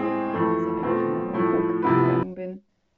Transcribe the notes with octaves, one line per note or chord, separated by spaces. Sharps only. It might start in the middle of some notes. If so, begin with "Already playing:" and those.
Already playing: A2 G#3 C4 G#4
F2 E3 A3
B2 A3 C4 F4
A2 F3 A3 E4
C3 F3 B3 E4 B4